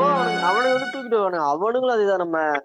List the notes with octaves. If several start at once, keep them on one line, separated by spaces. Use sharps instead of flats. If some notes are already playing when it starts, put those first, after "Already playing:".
Already playing: F3 G#3 C#4
F#5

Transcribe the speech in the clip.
அவனுக்கு அவனுக்கு வந்து தூக்கிட்டு வருவானுங்க. அவனுங்களும் அதுதான் நம்ம